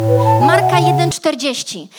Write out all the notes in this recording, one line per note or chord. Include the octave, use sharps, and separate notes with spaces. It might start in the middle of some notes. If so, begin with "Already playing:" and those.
Already playing: A2
B4
B5
A5
B2 G#5
E5
F#5
C#3 A5
F#5